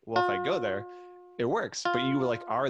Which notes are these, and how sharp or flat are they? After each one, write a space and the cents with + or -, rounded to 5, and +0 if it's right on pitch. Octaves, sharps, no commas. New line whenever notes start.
F4 +40
F4 +0